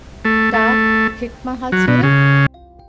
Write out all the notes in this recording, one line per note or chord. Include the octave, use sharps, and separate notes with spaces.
A3
A3
F#3
B2
C#3